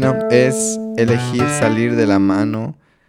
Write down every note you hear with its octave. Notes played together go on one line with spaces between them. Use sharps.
A3
B2
D3
D4